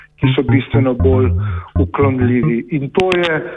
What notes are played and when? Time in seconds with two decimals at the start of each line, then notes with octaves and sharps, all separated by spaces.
0.23 C3
0.49 A#2
0.74 A#2
1.00 F2
1.13 G#2
1.25 F2
1.39 G#2
1.51 F2
1.76 F2
2.02 G#2
2.21 G#2
2.27 A#2
2.43 D#3